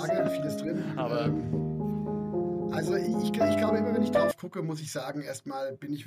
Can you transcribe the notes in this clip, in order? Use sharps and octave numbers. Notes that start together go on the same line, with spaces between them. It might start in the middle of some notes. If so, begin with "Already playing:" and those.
Already playing: F3
E5
C#4 D#5
G#3
D#3
D#3
D#2
D#2
G#3
G#3
F3
G#3
F3
G#3
G2 E5
G#3
B3
D5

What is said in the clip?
Frage, vieles drin. Aber ähm, also ich, ich glaube immer, wenn ich drauf gucke, muss ich sagen, erstmal bin ich